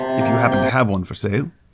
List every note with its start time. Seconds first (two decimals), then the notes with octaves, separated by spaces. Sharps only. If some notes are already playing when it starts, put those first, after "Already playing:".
Already playing: C3 C5 A5
0.20 A#3
0.52 C3 G5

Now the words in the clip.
if you happen to have one for sale.